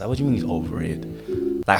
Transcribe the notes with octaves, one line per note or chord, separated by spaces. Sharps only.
A2 D3 E3 F3 B3
A1
G#3 C#4 F4 F#4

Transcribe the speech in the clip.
like, what do you mean he's overrated? Like,